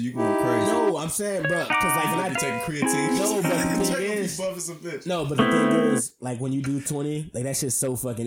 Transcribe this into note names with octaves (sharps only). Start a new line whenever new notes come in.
D#4 E4 G4
C#5
D#4 F#5 A#5 D6
B4 F5
C4 E4 G#4
F3 C4 C#4 D#4
A3 B3 C4 E4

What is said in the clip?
You going crazy? No, I'm saying, bro, because like You when I be taking creatine. No, but the thing Check when is- you buff as a bitch. no, but the thing is, like when you do 20, like that shit's so fucking